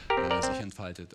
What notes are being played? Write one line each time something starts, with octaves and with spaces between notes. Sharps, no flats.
G4 A#4
C4
A#4 D5
C4